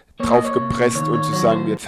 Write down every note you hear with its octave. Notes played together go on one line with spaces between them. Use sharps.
A#3 C#5
D#5
C#5
C3
D#3 C#5
C#5
F#3 C#5
C5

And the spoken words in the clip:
drauf gepresst und zu sagen, jetzt